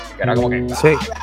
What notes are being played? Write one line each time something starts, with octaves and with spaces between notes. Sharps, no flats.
B2